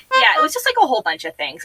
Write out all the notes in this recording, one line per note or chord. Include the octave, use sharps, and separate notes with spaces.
C5
D#5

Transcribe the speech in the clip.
Yeah, it was just like a whole bunch of things.